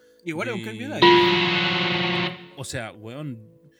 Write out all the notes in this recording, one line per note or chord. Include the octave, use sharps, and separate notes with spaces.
F3 F#3 F4